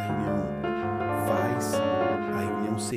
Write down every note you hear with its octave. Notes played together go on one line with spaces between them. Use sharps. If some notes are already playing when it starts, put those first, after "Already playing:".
Already playing: G#3 F5
D2
G#3 D5
G#3
A3 F4
G#2
G#2 F4
D4
G#2
C#4
F#3 D4
A3
F#2 C#4
D4
A3 F#4
F4
G#3
G#3
G#2
G#3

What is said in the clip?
a reunião, faz a reunião ser